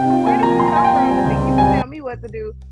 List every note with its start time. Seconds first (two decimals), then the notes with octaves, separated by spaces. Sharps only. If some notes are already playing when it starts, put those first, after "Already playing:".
Already playing: C3 G5
0.10 F4
0.26 A#3 G#5
0.43 F3 A#5
0.59 A#2 C6
0.68 A#5
0.76 F4 G#5
0.84 G5
0.92 C4
1.09 G3
1.25 C#2
1.41 C4
1.58 G3 G#5